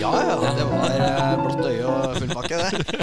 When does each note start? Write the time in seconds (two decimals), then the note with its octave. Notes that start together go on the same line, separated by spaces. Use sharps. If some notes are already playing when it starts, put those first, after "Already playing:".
Already playing: E3
0.13 B3 A4
0.42 B2 C#5
0.71 F#3 C#4 E5
0.99 C#3 F#5
1.19 A5
1.29 E3 C#4
1.39 A5
1.58 E3 B4
1.87 C#4 A5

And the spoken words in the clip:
Ja, ja, ja. Det var eh, blått øye og full pakke, det.